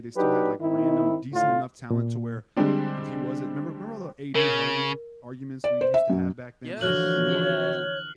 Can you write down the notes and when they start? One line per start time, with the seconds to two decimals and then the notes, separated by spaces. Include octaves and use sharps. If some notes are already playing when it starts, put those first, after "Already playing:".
0.16 F#3 D4 D#4 G4 B4
0.61 D#3 C4 D#4 E4
1.33 A2 D3 F4
1.90 A#2
2.56 D3 G3 G#3 C4 D4
4.35 C#3 A#4
5.64 D5
5.81 C5
5.94 E5
6.10 F#2
6.81 D3 E3 F3 F#4 C#5 F6 F#6 F#7